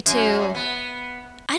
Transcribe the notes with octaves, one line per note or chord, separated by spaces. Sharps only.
F#2
B3